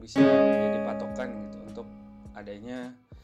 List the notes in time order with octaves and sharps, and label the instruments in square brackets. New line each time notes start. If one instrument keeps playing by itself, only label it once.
[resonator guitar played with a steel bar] G#3 C#4